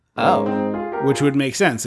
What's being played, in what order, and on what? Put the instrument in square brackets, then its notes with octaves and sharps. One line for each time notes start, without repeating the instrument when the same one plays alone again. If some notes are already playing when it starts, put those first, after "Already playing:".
[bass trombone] G#2 [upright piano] A#3 C#4
[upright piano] C4 D#4
F4 G#4
G4 A#4
F4 G#4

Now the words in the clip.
oh which would make sense.